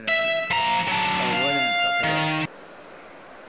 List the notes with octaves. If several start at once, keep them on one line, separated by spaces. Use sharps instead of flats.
E5
F3 A#5
F#3 D4
F5
D#3